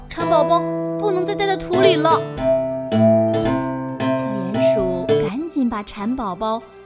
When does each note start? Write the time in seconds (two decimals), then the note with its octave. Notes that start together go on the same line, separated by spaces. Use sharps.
0.20 E3
1.73 C3
1.83 D3
2.10 D3
2.38 C3
2.92 A2
3.34 D3
3.45 C3
4.00 C3
4.54 C3
5.09 D3